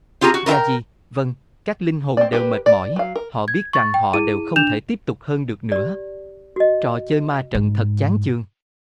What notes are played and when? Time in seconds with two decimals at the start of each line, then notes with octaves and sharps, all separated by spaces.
0.21 C4 F4 G4 G#4 A#5
0.34 F#4
0.46 A#4 B4 E5 G5 A#5
2.17 C4 D5
2.33 G4 A#4 B4
2.66 D5
2.96 F#3 F5
3.15 A#4
3.48 G#6
3.73 C#6 A6
3.94 G5
4.14 E4 G#4 D#7
4.56 D4 G6 E7 F7
5.72 G4 D5
6.56 F#4 D#5
7.55 G#2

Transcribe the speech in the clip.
Gia gì, vâng, các linh hồn đều mệt mỏi, họ biết rằng họ đều không thể tiếp tục hơn được nữa. Trò chơi ma trận thật chán chường.